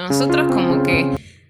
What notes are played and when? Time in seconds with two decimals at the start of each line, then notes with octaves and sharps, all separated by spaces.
0.10 C#3
0.30 F4
0.50 C4
0.70 C#3
0.89 C#3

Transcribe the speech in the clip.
Nosotros como que